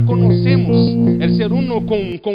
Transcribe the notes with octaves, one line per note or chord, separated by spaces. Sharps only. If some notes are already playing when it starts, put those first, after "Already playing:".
Already playing: A#2
F3
F3
F3
A#3
A#3
F3